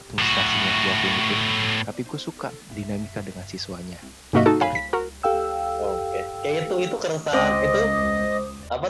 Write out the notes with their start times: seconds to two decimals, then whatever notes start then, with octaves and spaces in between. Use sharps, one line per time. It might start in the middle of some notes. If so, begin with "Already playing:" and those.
0.18 A2 F#4
4.33 G#2 C3 A#3 F#4 D#5 E5
4.46 D#4 F#4 A4
4.61 C#5 F5 G#5 B5
4.75 B6
4.93 F#4 A#4
5.23 G4 A4 F5 G5 E6
7.33 C#2 C4 C5 D#5 D6 D#6